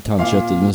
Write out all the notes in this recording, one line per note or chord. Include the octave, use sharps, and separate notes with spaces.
A#2 F5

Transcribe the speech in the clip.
tandköttet. Men